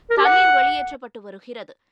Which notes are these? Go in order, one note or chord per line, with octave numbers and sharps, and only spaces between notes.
A#4
G4
F#5